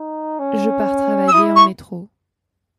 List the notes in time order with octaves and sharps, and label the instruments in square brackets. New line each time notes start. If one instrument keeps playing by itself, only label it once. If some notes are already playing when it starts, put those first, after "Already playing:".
Already playing: [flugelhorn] D#4
C#4
[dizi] E6
[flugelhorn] E4 [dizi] D#6
[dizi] C#6